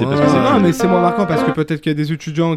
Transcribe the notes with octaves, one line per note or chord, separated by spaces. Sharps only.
D4
C4
A#3
A#3
C4